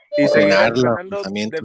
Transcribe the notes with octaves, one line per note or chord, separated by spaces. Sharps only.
D5